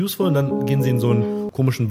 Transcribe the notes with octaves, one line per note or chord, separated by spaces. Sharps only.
C#4
G#3
B4
G#3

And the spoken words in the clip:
useful und dann gehen sie in so einen komischen